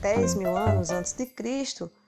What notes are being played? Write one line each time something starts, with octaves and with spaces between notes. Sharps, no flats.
G2
F2 C5
E5
F5
G2 E5
D5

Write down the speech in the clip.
10 mil anos antes de Cristo,